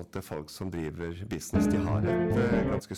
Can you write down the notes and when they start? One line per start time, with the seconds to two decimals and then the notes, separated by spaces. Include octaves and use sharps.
1.54 F#2 G#3 D4
1.89 G#2
2.03 F3 A3
2.30 G#2 A#3
2.51 D1 G3 A3 C#4
2.63 C3